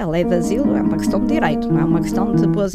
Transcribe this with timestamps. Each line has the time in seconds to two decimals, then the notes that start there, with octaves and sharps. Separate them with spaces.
0.23 A#3
0.43 G#2
0.64 G#2
0.86 G#2
1.07 G#2
1.28 A#3
1.49 A#3
1.69 E3
1.91 G#2
2.12 A#3
2.33 E3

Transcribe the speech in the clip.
a lei de asilo é uma questão de direito, não é uma questão de boas